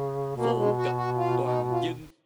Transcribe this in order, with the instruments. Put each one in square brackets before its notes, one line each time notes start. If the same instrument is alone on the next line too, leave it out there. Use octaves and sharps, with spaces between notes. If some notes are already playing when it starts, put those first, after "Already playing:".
Already playing: [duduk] C#3
[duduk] B2 [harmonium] A#3
[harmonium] G#3
F#4
F#4
F4
D#4
F4